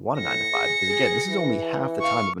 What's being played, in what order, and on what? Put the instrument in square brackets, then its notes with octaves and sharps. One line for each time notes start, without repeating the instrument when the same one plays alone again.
[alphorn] A2 [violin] A#6 C#7
[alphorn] G#4
G#4
E3
[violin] F5 C#6